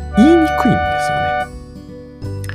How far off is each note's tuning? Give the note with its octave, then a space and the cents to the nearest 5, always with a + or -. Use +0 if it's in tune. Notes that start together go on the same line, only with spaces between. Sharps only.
D5 +15 F#5 +0